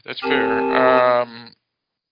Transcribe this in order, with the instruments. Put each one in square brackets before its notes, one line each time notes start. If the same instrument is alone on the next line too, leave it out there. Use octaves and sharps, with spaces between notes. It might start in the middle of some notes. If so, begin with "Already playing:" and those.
[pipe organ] C4 G4 A#4 G#5 A5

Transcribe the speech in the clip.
That's fair. Um,